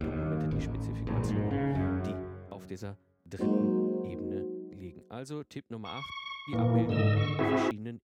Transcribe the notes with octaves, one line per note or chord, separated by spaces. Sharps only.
D#2
A1
A#1
G#2
C#3
F#2
F#3 G#3 A#3 D#4 F#4 C5
C#6
A#2 E3 A#3
G#2 D3 D#5 E6
C#6
C4 E4 F#4 G#4 E5